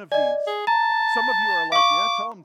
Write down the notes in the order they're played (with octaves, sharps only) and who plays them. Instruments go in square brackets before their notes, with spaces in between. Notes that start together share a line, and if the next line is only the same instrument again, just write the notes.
[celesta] D5 D#5 [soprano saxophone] G#5
[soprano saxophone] G#4
[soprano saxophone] A5 [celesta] A#5
[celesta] F5 C#6 [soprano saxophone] D6